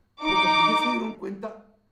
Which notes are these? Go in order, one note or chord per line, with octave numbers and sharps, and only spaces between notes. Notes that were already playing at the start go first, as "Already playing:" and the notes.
D#4 D6